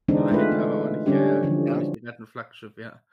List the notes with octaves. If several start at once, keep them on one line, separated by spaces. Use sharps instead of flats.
D3 E3 G#3 C4 D4 D#4
G#3 A3 F4 B4
A3
D3 G3 C#4 D4 G4
D3 E3 F3